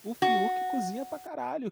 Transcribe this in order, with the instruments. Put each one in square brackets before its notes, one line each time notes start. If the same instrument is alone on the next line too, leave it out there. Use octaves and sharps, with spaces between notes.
[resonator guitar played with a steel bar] F#4